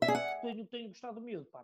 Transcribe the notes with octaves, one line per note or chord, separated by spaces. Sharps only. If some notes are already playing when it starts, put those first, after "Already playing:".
E5
G#4
F#5